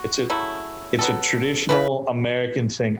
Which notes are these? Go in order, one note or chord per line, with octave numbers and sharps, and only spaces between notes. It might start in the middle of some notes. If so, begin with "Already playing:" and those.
Already playing: F#4
C#3 F#3 A3 E4
F#3 B3 A4
C#3 A3 E4 B4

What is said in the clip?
It's a it's a traditional American thing.